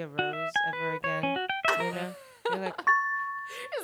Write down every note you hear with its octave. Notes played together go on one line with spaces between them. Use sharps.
F#4
E5
G#5
B4
C#5
C#4
F#4
G5
E5
A#4
F#3
C#6 A6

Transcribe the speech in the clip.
a rose ever again. You know, you're like, Is